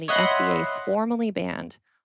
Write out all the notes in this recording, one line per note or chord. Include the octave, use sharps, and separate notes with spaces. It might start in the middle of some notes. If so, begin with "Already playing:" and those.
C#5 D#5 E5 F#5 B5 C6